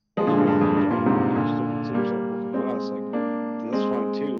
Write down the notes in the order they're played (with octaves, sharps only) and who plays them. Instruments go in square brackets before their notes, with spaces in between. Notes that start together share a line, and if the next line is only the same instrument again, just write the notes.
[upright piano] F3 G#3
A#2 D3
G2
G2
F2
G2
G2 A#2
G#2 C3
A#2 D3
G3 A#3
G#3 C4
A#3 D4
G#3 C4